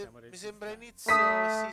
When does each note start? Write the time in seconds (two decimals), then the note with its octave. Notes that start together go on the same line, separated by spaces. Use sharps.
1.09 A3 D#6 B6